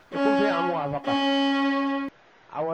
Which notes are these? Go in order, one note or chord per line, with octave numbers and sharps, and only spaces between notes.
C#4
C#4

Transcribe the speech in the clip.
يكون فيها موافقة. أو